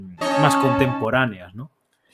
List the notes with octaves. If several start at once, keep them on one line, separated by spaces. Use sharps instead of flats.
C#4 D#4 C#5 D#5 A5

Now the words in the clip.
más contemporáneas, ¿no?